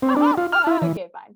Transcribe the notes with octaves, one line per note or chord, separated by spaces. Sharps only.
C4
D4
F4
F6
E4
E3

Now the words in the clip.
okay, fine.